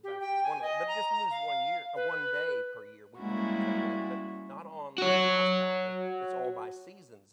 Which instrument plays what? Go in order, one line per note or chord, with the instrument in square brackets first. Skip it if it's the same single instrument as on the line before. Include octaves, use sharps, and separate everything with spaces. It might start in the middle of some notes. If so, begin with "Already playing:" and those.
[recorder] G4
G5
G#5
D#5
A#5
A#5
F5
B4
[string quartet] G3 G#3 A#3 C#4 E4 F#4
[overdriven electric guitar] F#4 C#5